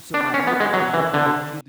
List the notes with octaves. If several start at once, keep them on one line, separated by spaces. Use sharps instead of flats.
D4
C#4
B3
G#3
F#3
E3
D3